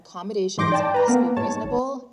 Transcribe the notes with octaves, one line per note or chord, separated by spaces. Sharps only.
E2 G#2 C6 D6 G6 A#6
D5 G5 A5
B4 A#5
A#3 B3
G#2 C#5 A5
G#1